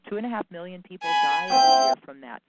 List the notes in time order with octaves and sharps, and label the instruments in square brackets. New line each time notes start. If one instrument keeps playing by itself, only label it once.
[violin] G#5 B5
[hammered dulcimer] C4 E5 G5 [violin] G6